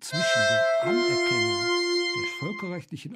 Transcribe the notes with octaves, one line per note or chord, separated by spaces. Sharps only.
C5 E5
F4 C6